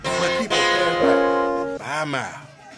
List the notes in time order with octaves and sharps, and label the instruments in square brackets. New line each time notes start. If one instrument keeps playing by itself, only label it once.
[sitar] F2 C4
[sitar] G#3 B3 C4 [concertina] F4
[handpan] C#4 A#4 C#5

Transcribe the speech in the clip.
But people pass by. Buy mile.